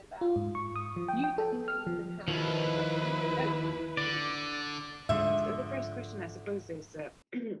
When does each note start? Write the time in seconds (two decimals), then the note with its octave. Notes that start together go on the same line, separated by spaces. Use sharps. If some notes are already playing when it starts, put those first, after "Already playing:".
0.21 F4
0.36 G#2
0.55 C#6
0.76 D#6
0.96 F3
1.08 G5
1.24 G5
1.38 A4
1.53 B3
1.68 F6
1.87 F3
2.28 D#2 D#3 F3 E4 B4
3.97 D3 D5
5.09 G#2 D3 F3 G#3 E5